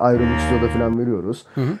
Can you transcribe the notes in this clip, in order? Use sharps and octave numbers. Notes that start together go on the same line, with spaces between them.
D#2 A#3